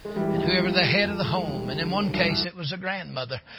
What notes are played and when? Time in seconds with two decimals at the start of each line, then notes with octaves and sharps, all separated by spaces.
0.05 G#3
0.16 E3 G3
0.37 C#2
0.60 C#2
0.81 F2 G#3
1.03 F2
1.26 E3
1.37 G#3
1.47 D#2 G3
1.71 D3
1.93 D#2
2.14 C2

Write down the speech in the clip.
And whoever the head of the home, and in one case it was a grandmother.